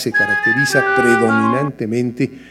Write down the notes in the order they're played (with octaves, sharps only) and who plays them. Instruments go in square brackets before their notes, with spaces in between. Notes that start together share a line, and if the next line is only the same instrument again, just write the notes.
[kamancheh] G#4 [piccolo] G#6
[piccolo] G#6
A6
G#6
[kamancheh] G4 [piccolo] G6
[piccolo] F#6
[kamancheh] C#4 [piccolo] F6
[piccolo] C6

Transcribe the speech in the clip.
se caracteriza predominantemente